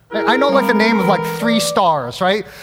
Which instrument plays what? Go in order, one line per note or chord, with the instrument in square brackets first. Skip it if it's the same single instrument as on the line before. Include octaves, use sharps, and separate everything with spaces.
[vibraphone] E4 G#4 [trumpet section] A#4
[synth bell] G3 C4 [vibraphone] G#3 B5
[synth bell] E3 B4
[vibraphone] D5 D6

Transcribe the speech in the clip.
I know like the name of like three stars, right?